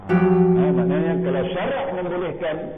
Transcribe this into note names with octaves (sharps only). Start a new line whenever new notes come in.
F3 F#3 G4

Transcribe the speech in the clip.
Ha, maknanya kalau syarak membolehkan